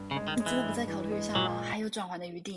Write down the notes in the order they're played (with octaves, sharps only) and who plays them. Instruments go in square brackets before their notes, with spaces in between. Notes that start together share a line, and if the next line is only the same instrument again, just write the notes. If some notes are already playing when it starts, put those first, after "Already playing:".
Already playing: [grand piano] G2
[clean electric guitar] C#3
[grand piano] G#3
[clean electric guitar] D#3
[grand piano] G#3
[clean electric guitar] E3
[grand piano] G2
E3
G#3
[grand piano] A#2 [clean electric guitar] F#3